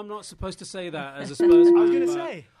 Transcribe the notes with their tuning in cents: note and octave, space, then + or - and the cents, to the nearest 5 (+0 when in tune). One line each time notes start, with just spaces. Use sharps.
F4 -20